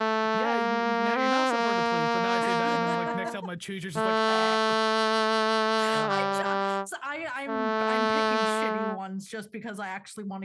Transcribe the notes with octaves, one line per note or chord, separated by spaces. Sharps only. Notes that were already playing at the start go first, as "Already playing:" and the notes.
Already playing: A3
A#3
C4
A#3
A3
G3
G3
A3